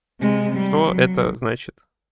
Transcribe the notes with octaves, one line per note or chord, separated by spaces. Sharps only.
C3 G#3
G3
F#3